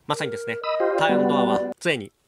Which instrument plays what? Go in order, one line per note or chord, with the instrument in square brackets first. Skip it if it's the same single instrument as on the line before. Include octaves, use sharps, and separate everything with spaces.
[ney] A#4
[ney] D#5 [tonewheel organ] B5 D#6 E6
[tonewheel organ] F4 G4 C5
[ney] D5
[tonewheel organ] G3 B3 F#4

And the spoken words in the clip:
まさにですね、タイヤのドアは常に